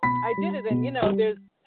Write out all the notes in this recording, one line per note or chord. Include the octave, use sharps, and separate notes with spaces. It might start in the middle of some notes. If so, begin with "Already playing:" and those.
B2 B5 B6
G3
B2
G3